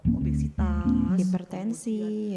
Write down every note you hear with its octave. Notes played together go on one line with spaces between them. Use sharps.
D1 F3 A#3 C#4
D2 C4
D2 G#3
D#1 A3 B3 C#4
F#3